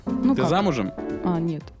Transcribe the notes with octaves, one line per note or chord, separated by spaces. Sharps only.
F2 G3 A3 A#3 C4
F4 C#5 E5
A3 D4 E4 F#4 A4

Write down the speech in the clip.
Ну Ты как? замужем? А, нет.